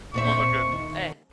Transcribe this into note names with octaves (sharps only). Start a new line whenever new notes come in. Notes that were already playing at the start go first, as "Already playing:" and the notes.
A#2 C4 E5 C#6
D#3